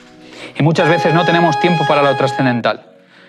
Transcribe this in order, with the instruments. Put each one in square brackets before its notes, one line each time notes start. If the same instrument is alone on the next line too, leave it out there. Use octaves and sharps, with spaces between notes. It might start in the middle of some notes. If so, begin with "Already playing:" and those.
[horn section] G#4 G#5